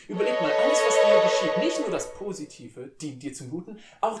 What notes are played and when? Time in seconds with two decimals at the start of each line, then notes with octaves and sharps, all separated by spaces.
0.14 A4 B4 C#5 D#5